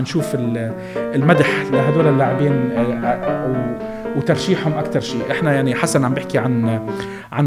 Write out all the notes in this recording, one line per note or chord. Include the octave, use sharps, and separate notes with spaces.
A3 D#5
A2
F#3
A#3 D5
D3
C5
G3
A#3 C5
C3
F#3
A#3
A#2
F#3
D5
D3 D#5
A3
A3
A#3
C3
G3
D#5
A#3 D5
C3
C5
G3 A#4
A4
A#4
A#3
A2
F#3
A#3
A2
G3